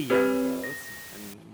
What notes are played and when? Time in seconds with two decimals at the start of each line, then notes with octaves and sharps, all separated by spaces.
0.10 C4 G4 B4 C#5 B5 F6
0.64 A#6